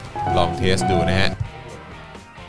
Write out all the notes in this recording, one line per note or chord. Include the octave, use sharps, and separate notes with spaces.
G#5
C#2 F#5
B2 F#3
F#5
C#2 E5